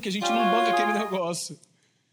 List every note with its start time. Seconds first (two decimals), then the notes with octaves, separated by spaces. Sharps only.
0.22 C#4 F4 G4 D5
0.39 F#4 C#5
0.72 G#4
0.99 D#5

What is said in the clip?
que a gente não banca aquele negócio.